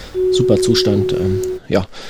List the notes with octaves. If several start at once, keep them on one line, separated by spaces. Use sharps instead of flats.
F#4